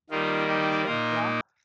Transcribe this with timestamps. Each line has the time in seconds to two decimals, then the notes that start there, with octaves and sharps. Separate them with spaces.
0.10 D#3 G3 A#3 D#4 F4
0.48 D#4 G4
0.85 A#2 A#3 D#4 F4 A#4